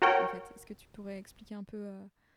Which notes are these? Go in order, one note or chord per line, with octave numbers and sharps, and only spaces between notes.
F#4 A#4 C#5 G5